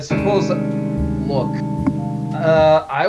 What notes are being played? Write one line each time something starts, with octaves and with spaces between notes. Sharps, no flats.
C3 D#3 G3 G#3 C#4 D4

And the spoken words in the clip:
suppose. Look, uh, I